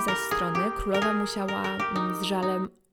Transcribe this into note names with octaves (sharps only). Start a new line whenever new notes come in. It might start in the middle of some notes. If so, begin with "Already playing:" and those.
Already playing: E4 G4
A#4
G#4
G4
A#4
G#4
A#4
A#4
G4
D#4
D#4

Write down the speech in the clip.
zaś strony królowa musiała mm, z żalem